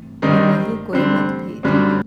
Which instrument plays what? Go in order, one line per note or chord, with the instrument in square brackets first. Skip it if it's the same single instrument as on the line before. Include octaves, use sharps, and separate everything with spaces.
[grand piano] G2 D#3 G3 C4 D#4
D3 G3 C4
F#2 D3 G3 C4